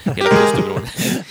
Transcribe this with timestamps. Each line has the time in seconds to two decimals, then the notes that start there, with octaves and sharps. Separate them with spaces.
0.21 G4
0.26 A#4
0.31 G#3
0.36 G#4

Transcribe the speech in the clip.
hela kustområdet.